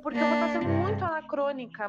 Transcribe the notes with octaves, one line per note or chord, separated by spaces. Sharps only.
A#3 D4
G2 C3